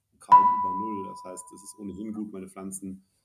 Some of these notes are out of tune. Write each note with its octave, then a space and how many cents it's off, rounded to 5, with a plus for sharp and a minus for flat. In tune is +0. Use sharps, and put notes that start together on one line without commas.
B5 +5